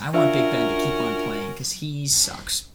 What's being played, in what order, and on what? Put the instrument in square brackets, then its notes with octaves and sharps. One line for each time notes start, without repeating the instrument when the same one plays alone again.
[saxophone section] C#4 F#4 A#4 [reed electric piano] D4 F4 E5